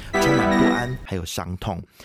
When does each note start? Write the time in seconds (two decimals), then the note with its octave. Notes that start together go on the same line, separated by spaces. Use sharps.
0.13 G3 B3 E4 B6
0.51 A#6